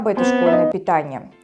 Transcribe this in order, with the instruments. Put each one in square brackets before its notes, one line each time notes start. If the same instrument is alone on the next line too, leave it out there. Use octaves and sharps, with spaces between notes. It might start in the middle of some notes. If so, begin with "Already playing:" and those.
[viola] B3 [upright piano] C4 C5
[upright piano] E5
D#4 D#5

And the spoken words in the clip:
бы это школьное питание.